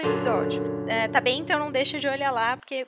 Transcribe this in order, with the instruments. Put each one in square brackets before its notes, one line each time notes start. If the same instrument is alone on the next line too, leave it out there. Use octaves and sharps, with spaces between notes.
[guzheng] F#2 A#2 D3 F#3 C6